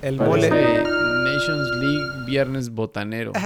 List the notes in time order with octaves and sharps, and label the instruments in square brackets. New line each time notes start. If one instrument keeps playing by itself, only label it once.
[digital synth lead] A2 [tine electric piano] G#4 C#5
[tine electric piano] C4 F4 D5 [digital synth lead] D#4
[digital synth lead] F6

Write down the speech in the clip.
El Parece Nations League viernes botanero.